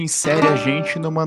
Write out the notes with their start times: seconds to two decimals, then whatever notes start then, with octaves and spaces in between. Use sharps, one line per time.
0.24 F3
0.30 F#3
0.36 G#3
0.42 D4
0.47 G3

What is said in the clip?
insere a gente numa